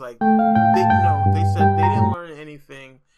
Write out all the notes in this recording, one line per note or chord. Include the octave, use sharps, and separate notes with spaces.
A3 G5
F5
A2 G5
A5
G2 G5
G2
G3 G5
A#5
A2